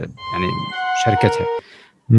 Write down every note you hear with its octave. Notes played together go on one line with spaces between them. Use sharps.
C6
F#5
A#4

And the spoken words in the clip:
يعني شركتها.